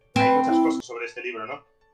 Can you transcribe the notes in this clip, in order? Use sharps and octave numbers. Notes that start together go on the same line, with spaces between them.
C4 B4
E4